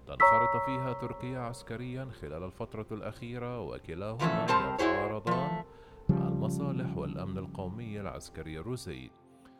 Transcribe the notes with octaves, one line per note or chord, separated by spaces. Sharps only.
C#5 A#5 C#6 E6 B6
D3 E3 F3 A3 C#4 E5
C3 G3 C4 A#4 C5 A5
E4 F#4 G#4 C5 C#5
F3 A3
C#3 F3 G3